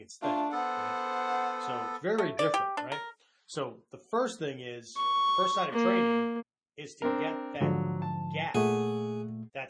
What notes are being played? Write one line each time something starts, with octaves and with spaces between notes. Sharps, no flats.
A3 D4 F4
B3 A4 C5 F#5
A3
D5
G4
D4
A#4
C#6
A#3
C4 D4 A#4
G#2 D3 F3 F#3
A5
A#2 A3 G#4 F#5